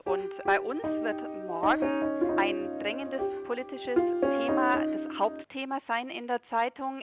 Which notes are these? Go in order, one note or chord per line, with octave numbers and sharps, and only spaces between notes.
G4
G4
D#4
D#4
C#4
D#4
F4
D#4
F4
G4
F4
C#4
D#4
D#4